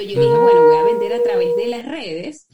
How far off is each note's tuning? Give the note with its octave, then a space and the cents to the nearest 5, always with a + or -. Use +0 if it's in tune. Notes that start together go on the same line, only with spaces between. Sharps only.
A#4 +25
A#4 +45